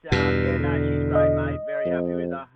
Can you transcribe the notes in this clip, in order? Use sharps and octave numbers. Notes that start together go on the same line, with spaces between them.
E2 G2 B2
D3
D#5
F2